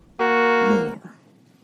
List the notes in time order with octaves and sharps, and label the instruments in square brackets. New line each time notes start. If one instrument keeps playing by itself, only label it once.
[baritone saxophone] A#3 [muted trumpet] F#4